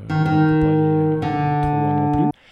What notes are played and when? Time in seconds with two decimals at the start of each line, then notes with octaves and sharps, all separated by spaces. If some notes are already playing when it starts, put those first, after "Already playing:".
0.10 D#3
0.26 D#3
1.22 D3